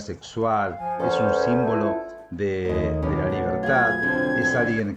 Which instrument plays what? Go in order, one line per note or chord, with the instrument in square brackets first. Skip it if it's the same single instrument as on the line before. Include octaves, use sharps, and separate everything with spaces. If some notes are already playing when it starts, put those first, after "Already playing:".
[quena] F5
[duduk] F3 [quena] G#5
[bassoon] E2 [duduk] C#4 [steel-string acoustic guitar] A4 [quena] C5
[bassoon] A3 [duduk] E4 [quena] F4
[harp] D#2 G#4 C#5 [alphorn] A3 [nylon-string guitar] A#4 D#5
[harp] B1 D#4 D6 [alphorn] D3 [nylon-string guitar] C#4
[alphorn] A3 [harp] F#5 A6
[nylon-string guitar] F4 G#4 [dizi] G#6
[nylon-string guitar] F2 D3 F3 [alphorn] C4
[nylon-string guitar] E2 D3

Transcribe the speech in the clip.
sexual, es un símbolo de, de la libertad, es alguien